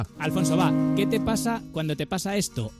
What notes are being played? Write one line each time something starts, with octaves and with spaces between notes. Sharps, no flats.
D#3 C4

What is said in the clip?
A- Alfonso, va. ¿Qué te pasa cuando te pasa esto?